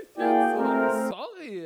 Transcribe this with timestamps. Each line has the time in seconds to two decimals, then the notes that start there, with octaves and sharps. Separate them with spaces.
0.18 A#3 E4 F#4 G#4 D5 G5
0.58 A3 C4 A#4